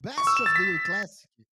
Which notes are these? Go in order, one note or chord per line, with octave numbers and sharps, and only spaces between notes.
C#6
E6
E7
A6
B6